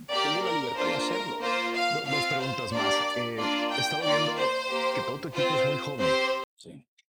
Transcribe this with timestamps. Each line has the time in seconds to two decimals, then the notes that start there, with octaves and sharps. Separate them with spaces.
0.11 A#3 G4 D5
0.44 A#4
0.77 A#3 D4 F4 C5
1.10 A#4
1.41 A#3 F4 C5
1.75 F5
2.08 C4 F4 F5
2.40 C5
2.73 A#3 D4 G4 D5
3.38 A#3 D4 F4 D5
3.71 G5
4.04 A#3 F4 D5
4.36 C5
4.69 A#3 G4
5.35 C4 F4 C5
6.00 C4 G4 C5